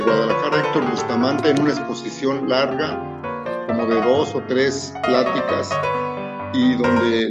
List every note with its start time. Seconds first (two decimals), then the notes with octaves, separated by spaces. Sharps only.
0.01 C#5
0.07 D3 A#4 C5
0.29 F3 B4 C#5
0.52 D3 A#4 C5
0.63 A4 B4
0.75 A3 G#4 A#4
0.82 G4
0.86 F#4 G#4
0.98 A2 G4 A4
1.09 F#4 G#4
1.20 F3 E4 F#4
1.31 F4
1.42 C#4 E4 F#4
1.55 F4
1.65 A#3 E4
1.77 F4
1.88 C#3
2.10 E3
2.33 C4 G4
2.43 G#4
2.52 A3 G4
2.62 G#4
2.71 G4
2.79 F2 G#4
2.91 F4 G4
3.00 D3
3.23 A#3 B4 C#5
3.45 F3 C5 D5
3.69 G#2 D5 E5
3.79 C#5 D#5
3.91 F3 C#5 D#5
3.97 F#5
4.02 D#5 F5
4.14 G#2
4.37 A3
4.58 F#2
4.81 C#3
4.95 F#5
5.03 A3 D#5 F5
5.14 D5 E5
5.26 F#3 C#5 D#5
5.38 C5 D5
5.48 G2 C#5 D#5
5.71 D3 C#5 D#5
5.83 B4 C#5
5.94 B3
6.17 G3
6.40 G2
6.62 D#3
6.84 G2 A#4 C5
6.96 A#4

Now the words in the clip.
Guadalajara, Héctor Bustamante, en una exposición larga, como de dos o tres pláticas, y donde